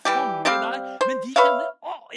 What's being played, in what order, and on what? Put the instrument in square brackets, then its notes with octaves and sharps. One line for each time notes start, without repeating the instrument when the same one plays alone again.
[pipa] E3 G3 G4
G3 C4 G4 F5
C5
B4 C#5 E5 F5